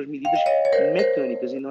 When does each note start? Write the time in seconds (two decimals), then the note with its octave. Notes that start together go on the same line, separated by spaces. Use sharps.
0.25 F5 G5
0.35 D#5 F5
0.46 C#5 D#5
0.65 C#5
0.73 A#4 C5
0.99 A#4 C5